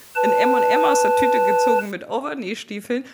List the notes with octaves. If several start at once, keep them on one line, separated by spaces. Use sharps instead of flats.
B4 A5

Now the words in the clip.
ein M&M aus der Tüte gezogen mit Overknee-Stiefeln.